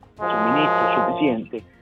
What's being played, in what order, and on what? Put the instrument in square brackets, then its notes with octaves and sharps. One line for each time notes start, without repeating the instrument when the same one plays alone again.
[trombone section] F#2 F3 [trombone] G#3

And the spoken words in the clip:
suministro suficiente,